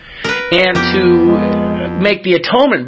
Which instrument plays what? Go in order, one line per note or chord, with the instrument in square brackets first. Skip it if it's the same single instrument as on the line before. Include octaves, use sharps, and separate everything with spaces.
[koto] A#4 B4
[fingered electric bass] F2 [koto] A#3 G4 [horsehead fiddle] B3
[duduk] G#3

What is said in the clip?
and to make the atonement.